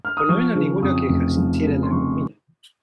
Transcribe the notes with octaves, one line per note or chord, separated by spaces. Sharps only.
F6
D#6
F3 C#6
C#3
F2 D#6
F1
F3
C#3
C6
F2 C#6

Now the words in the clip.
por lo menos ninguno que ejerciera la economía.